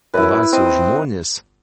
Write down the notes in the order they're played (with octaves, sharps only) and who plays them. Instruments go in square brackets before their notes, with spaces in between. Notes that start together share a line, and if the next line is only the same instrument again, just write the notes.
[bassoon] F#2 [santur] E4 B4
[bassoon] C4 [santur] D#5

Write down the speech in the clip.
dvasio žmonės,